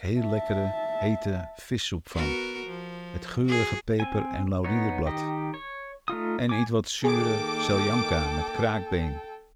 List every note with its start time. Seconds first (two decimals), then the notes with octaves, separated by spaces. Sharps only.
0.19 E5 A5
2.13 B3 F#4 A#4
2.67 F3
3.45 F#4 G#4
4.00 C4 G#5
4.65 B3 D#4 C#5
5.06 D#3 G4 D#5
5.54 C#5
6.08 A3 D#4 F4 D#6
6.49 G#5 D6
7.04 D#3 A#3 G#4 A4 G5 D6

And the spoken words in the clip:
heel lekkere, hete vissoep van. Met geurige peper en laurierblad. En iets wat zure seljanka met kraakbeen